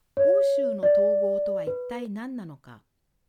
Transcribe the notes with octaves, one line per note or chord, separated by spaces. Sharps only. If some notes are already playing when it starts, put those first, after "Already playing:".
C#5
D5
B4